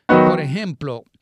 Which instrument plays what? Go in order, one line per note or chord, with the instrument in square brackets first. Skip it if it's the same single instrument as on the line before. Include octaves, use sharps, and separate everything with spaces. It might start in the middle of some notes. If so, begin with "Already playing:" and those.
[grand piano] D#3 F#3 B3 D#4 F#4